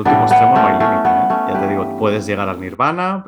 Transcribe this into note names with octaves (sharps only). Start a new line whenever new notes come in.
A2 E3 G3 B3 D4
B3
A3 C#4
A3 C#4
B3
A3 C#4
G2 E3 G3 G4 B4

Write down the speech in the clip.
último extremo no hay límite, ¿eh? Ya te digo, puedes llegar al nirvana